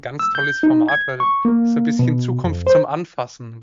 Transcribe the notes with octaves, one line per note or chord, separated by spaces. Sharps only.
E6
G6
D#4
G#6
C#6
A#3
B2
F2
C5